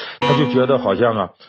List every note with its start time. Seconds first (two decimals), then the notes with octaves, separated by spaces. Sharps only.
0.22 C#3 B3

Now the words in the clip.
他就觉得好像啊